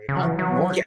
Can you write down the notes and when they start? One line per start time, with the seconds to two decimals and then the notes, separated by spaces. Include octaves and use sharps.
0.09 C#3
0.17 F#3
0.23 E3
0.39 F#3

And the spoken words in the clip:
you not? In Oregon.